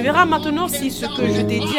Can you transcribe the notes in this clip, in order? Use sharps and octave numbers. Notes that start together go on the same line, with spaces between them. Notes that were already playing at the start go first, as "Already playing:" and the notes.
Already playing: A#1 G#2 F#3
G#2 E3 G#3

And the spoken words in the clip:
verras maintenant si ce que je t'ai dit